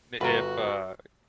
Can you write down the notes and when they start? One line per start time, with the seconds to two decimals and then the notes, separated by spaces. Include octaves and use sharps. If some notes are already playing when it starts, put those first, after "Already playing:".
0.21 G1 F#4 B4 A#5